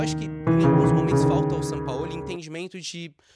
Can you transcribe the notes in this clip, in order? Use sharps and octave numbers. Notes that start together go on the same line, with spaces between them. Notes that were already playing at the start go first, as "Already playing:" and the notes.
Already playing: D#3
E3
C#3
D#3
E3
C#3
D#3